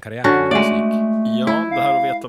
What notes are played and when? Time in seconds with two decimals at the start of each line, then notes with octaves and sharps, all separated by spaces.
0.24 D3 C#4 F#4
0.51 G#3 A3 D5
1.47 E4
1.71 F5